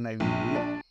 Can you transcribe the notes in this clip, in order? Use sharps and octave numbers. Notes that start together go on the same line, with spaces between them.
A#1
D4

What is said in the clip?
nós vivia.